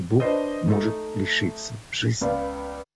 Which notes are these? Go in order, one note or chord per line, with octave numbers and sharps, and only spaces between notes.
D4 B4 C5 D#5
A3 D#4
C#2 B3 D5 F5